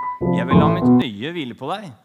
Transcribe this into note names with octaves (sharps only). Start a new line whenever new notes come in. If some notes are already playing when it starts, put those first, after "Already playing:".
Already playing: B5
C2 C3 F3
A1 A2 E3 C6
B2